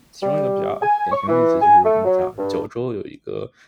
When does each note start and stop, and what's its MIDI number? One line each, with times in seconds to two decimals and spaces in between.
0.22 0.72 55
0.82 1.07 80
1.12 1.25 85
1.28 1.57 52
1.62 1.79 80
1.85 2.01 57
2.05 2.25 54
2.38 2.63 43